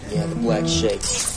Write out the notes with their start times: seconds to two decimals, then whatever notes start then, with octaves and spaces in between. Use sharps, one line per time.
0.15 E3
0.36 A#3
0.48 E3
0.74 E2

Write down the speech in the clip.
Yeah, the black shake.